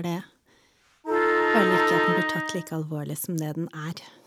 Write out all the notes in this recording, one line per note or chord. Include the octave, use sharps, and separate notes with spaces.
D#4 F4 A4 A#5